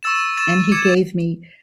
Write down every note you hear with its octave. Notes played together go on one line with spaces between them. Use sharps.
C#6 E6 A6 E7
C#6 E6 A6 E7
D6 G#6 C#7 E7